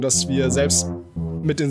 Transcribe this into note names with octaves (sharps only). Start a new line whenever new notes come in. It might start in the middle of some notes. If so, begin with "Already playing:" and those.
F2
E2
F2
E2
F2
E2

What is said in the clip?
dass wir selbst mit den